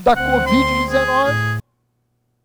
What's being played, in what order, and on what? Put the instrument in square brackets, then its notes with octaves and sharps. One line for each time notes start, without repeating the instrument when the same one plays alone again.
[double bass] D2 C4 [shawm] F#5
[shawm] C6
G#4
[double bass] A2 [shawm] G#4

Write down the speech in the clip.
da Covid-19,